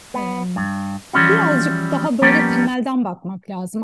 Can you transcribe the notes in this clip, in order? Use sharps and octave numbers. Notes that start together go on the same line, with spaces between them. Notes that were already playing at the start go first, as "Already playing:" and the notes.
B3
G2
E3 F3 G3 C#4 E4 F#4
F3 G3 A#3 B3 C#4 G4